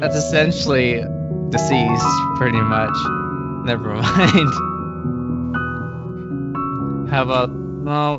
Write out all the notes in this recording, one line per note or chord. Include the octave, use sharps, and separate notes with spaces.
E2 C#5 E5
F#1
E2
D#3
D#3
F#3
D#3 E5 G#5
F#5 A5
F#1
A5 C#6
E6
C#3 B5 D#6
D#2
D#2 C#6 E6
D#6 F#6
C#3
C#6 E6
F#3 D#6 F#6
C#3
F#3
F#3
E2 C#6 E6
D#6 F#6
F#3
E6
D#6
F#3 C#6 E6
E2
B2
E2
B2 D#6 F#6
E2
F#3
C#3
C#3 C#6 E6
C#2
C#2
C#3
F#3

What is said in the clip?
That's essentially deceased, pretty much. Never mind. How about no?